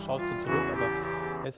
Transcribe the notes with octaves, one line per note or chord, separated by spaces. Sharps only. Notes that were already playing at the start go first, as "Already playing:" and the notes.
Already playing: G2 E3 G3
F4
E2 C#3 E3 F#4
G4
G4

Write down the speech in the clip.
schaust du zurück. Aber es